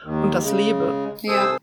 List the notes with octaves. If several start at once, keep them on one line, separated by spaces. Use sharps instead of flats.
D#2 D#3
C#3 G#3
C3 A4 C5 G#5 D#6 E6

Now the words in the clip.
und das lebe. Ja.